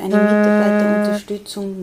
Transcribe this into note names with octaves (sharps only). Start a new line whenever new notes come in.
G#3